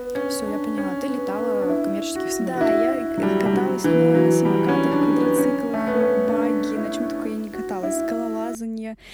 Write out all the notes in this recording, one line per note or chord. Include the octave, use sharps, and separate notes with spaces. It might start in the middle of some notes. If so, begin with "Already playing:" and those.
Already playing: B3
C#4
D4
C#4
B3
B3
D4
E4
F#4
F#4
E4
E4
F#3
G3
G3
F#3
E3
F#3
G3
C#4
D4
B3
C#4
A3
B3
C#4
D4
E4
F#4
E4